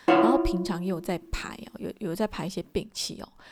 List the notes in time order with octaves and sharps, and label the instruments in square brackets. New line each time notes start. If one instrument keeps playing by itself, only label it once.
[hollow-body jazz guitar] E4 F4 C#5 F5 F#5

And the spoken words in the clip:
然后平常也有在排哦，有有在排一些病气哦。